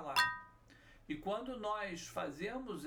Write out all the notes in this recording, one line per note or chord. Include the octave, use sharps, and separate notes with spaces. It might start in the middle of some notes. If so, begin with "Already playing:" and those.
B5 D#6 G6 A#6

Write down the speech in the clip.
lá. E quando nós fazemos